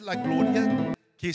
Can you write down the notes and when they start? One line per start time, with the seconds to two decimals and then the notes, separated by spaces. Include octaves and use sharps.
0.14 B3
0.24 C4
0.40 A3
0.47 B3
0.54 C4
0.70 D3
0.78 E3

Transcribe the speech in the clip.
la gloria que